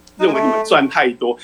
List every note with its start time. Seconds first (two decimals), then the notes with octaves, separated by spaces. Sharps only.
0.20 D#4
0.27 G#3
0.33 A3